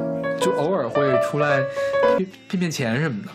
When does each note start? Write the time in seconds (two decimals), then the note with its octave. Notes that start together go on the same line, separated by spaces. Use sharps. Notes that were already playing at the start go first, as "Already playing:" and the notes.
Already playing: E3 A#3 C#4
0.24 C#5
0.42 B4
0.95 D5
1.07 E5
1.13 D5
1.40 D5
1.49 C#5
1.76 C#5
1.93 C#5
2.03 A#3 C#4 B4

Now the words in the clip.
就偶尔会出来骗骗骗骗钱什么的。